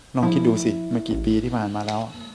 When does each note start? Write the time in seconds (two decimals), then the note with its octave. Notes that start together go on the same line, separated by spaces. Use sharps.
0.23 F3 E4
1.11 A1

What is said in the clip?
ลองคิดดูสิไม่กี่ปีที่ผ่านมาแล้ว